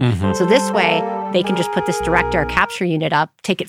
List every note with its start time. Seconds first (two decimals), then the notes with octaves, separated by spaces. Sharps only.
0.23 G3 A4 C5
0.39 G3
0.73 A#3
1.44 G#4 A#4
2.00 B1